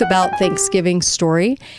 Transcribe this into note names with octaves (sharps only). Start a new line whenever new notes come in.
F#5
F#4
G5
G#5
G4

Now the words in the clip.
about Thanksgiving story,